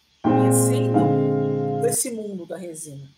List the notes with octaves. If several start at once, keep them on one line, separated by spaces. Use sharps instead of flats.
A#2 G#3 C4 G5
D3 G#3 C4 F5